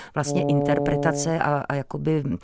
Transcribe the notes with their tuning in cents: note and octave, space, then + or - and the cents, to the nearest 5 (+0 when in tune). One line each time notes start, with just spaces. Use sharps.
D3 -45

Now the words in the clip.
vlastně interpretace a, a jakoby